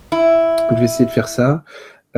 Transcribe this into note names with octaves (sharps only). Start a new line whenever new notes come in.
E4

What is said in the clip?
je vais essayer de faire ça.